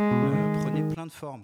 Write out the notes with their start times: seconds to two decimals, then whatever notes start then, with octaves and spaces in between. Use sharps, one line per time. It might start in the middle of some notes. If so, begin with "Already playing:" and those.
Already playing: G#3
0.11 B2
0.22 C#3
0.33 D#3 G#3
0.74 D#3